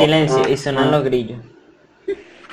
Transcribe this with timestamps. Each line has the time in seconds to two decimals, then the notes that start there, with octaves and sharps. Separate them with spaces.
0.29 C3
0.75 C3